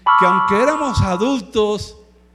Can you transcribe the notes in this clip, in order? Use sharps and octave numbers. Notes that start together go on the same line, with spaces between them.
A5 B5 C#6 D6 E6 F6